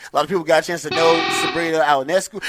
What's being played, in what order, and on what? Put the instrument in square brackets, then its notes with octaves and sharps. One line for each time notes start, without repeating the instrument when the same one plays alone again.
[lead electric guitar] F#4 G4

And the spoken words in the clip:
A lot of people got a chance to know Sabrina Ionescu.